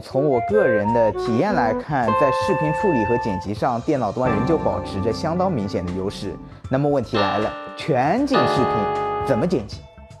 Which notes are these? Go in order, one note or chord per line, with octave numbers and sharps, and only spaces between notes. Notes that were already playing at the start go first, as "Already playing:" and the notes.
F#4
F5
C5
A#5
F#4
B3
C5 A5
C2 F#2 D3 C4 A5 D6
C4 D4 A#4
D2 D#3 D4 G#4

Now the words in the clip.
从我个人的体验来看，在视频处理和剪辑上，电脑端仍旧保持着相当明显的优势。那么问题来了，全景视频怎么剪辑？